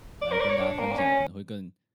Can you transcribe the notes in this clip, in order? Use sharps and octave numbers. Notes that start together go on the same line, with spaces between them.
D5
A#4
D5
C#5
D4
A#3
D4
C#4